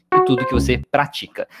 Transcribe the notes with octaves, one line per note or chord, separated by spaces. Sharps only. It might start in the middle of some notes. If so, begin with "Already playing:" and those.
F#4
C5
C#2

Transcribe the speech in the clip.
e tudo que você pratica.